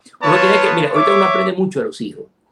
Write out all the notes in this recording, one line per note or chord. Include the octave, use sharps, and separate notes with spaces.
B3 F4 C#5 A5
C#5 E5 D6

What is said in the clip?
Uno tiene que, mira, ahorita uno aprende mucho de los hijos.